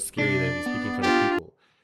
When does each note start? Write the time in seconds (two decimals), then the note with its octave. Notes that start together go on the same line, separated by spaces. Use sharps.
0.18 C3 D4 D5
0.66 B3
1.02 D4 F4 G4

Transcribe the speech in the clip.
scary than speaking in front of people.